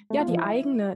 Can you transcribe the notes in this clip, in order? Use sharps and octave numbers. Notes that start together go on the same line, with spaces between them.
A3
F4
F3
E4